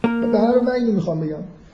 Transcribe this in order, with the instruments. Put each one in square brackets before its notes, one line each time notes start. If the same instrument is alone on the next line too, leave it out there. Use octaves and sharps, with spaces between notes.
[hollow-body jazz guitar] A#3 A#4